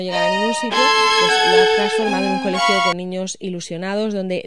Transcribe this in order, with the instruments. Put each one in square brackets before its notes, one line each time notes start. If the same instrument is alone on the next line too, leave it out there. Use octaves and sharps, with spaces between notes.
[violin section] D#5 [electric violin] A#5
[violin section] A4 G#6 [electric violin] C6 E6
[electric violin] F#5
[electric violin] C4 [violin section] G#5
[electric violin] F5 [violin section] B5 C#6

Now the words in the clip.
llegar a ningún sitio, pues lo ha transformado en un colegio con niños ilusionados, donde